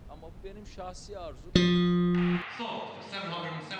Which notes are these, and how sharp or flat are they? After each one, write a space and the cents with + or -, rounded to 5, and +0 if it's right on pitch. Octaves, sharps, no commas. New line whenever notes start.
F3 +15